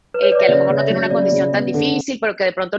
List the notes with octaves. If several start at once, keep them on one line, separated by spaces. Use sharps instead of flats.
B4
C#5
D5
E5
C#3 F#5
C#3
E5
F#3
C#3 D5
C#3
B3
D3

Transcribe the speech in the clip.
eh, que a lo mejor no tiene una condición tan difícil, pero que de pronto